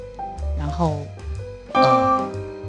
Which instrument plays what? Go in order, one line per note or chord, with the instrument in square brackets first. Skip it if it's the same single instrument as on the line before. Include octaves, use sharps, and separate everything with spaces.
[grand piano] C4 G5 [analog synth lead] D6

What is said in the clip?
然后呃